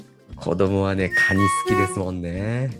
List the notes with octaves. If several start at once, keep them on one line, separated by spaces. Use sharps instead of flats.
A#6
C#6
F#4